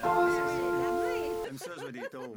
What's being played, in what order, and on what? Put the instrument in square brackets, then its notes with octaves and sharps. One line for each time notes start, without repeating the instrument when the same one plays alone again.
[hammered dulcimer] F4 A4 F5